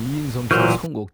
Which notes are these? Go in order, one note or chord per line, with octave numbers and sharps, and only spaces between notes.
A#2 E3 F#3 F#4 A#4 C5